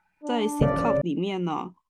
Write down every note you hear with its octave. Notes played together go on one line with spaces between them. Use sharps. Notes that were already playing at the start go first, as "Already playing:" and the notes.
D4
C#3 D5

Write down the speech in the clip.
在 seed cult 里面呢，